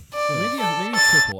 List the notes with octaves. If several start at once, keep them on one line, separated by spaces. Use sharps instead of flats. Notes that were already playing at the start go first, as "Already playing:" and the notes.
D5
A4
A6